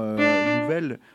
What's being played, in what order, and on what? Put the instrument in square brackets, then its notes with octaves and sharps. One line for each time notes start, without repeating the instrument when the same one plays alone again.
[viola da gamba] D4